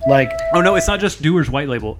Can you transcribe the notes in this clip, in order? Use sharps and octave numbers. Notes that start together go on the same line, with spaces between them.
E5